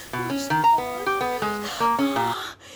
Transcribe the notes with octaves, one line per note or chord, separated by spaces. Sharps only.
B2
C#4
D#3
A#5
B3
G4
B3
G#3
A#3
C#4
A#2